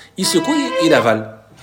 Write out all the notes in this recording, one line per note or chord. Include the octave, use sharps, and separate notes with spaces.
E4
C5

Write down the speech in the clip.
il secoue, il, avale.